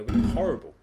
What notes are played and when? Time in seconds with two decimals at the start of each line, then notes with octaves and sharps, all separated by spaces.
0.08 D#4
0.14 A#3
0.19 D#4
0.24 G#3
0.29 F#3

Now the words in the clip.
would have been horrible.